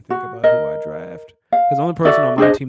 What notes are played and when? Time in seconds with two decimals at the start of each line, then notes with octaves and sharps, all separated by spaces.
0.10 F#4
0.43 A#4 D#5
1.52 F5
2.05 F#4 A4 D5 E5
2.38 D4 G#4 C5 D#5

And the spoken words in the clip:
think about who I draft. Because the only person on my team